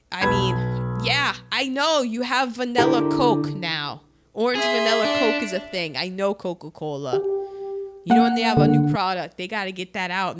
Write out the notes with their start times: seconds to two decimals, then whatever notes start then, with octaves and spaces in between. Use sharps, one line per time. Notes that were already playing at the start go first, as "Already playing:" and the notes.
0.21 B1 B4 B5 G#6
2.78 D3 E4 G4 A#4
4.55 G#4 E5 C6
5.05 D4
7.13 G4
8.10 A#3 F#5
8.57 D3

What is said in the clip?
I mean, yeah, I know you have vanilla Coke now. Orange vanilla Coke is a thing. I know Coca Cola. You know, when they have a new product, they got to get that out in